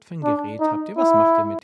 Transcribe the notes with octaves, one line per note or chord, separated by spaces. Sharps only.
D4
D#4
E4